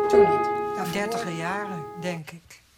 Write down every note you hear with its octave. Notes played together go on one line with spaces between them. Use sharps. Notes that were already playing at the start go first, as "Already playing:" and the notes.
Already playing: G#4
G#4